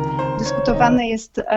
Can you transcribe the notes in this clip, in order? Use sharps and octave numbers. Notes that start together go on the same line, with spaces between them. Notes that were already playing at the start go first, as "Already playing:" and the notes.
Already playing: C#2 C3 D#3 A#4
C5
C#5
C3 D#3 D#5